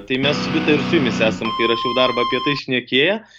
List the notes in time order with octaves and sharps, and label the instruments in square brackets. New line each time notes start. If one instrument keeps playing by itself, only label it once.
[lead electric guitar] F#2 B3
C6